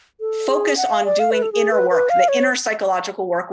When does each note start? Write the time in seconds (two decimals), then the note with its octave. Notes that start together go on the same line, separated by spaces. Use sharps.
0.20 A4
0.48 G#4
0.77 F#5
0.91 F5
1.05 D5
1.19 F5
1.31 B4
1.42 A4
1.52 G#4
1.71 B4
1.90 B4
2.09 F5
2.28 C#5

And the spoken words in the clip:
focus on doing inner work, the inner psychological work.